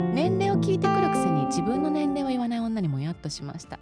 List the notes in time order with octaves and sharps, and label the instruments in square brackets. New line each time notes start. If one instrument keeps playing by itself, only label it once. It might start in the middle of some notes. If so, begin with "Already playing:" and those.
Already playing: [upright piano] D3 F3 [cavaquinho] F#4
[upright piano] A2
E3
[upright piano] A3 [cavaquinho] G4
[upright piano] C4
C#4
F#3
C#4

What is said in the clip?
年齢を聞いてくるくせに自分の年齢は言わない女にもやっとしました。